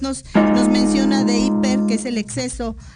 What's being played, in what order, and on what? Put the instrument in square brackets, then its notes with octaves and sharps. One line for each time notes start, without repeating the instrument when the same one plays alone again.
[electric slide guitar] G#3 D#4 F4 D#5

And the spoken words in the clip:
nos, nos menciona de hiper, que es el exceso,